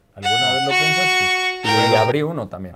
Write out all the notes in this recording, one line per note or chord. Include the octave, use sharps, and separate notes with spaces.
F#5
F#4 C#6
A#4 G5